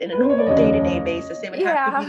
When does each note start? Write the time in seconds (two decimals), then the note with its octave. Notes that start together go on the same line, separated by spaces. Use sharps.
0.13 B4
0.21 C5
0.30 C#5
0.38 D5
0.46 F1 D#2 C#3 C#5 D#5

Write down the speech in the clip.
in a normal day-to-day basis. It would yeah. have to